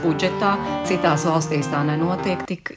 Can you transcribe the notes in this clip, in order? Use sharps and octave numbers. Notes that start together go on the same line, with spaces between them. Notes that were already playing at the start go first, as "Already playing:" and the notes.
Already playing: F2 D3
G3
G3
D#2
D4
F3
D#3
D#3
F3
C4
D#3
F2
C3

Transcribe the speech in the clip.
budžetā. Citās valstīs tā nenotiek tik